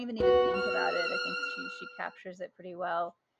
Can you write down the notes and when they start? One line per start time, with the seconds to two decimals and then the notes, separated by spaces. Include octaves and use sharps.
0.20 F#4 B4
0.56 F6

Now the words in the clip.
even need to think about it. I think she she captures it pretty well.